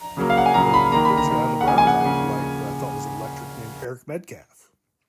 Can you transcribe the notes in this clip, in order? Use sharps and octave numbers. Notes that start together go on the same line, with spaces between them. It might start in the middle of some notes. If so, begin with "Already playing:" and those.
Already playing: A#5
C#3 F#3 A#3
F5
F#5
G#5
C#3 F#3 A#3 A#5
B5
D#3 A#3 A#5
B5
A#5
D#3 A#3
F#5
C#3 F3 A#3 G#5
G#5
F#5
C#3